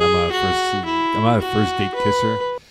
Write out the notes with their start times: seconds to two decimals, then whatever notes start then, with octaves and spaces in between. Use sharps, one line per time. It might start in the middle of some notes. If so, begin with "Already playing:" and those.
Already playing: G#4
0.32 F#4
0.85 E4
1.40 F#4
1.95 B4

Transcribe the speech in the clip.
I'm a first. I'm not a first date kisser.